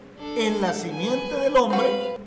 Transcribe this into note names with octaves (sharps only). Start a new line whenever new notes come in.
D4 A4
B4 G#5
C4 F#4 B4 F5